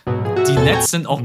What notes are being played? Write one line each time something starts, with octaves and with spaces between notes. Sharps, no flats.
G#2 B2 F#3
F3 G#4
F#4 E5
E2 A#2 C4 A4 G#5 A6
G5 G#5 A#5 C#6 G#6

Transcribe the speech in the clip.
Die Nets sind auch mhm.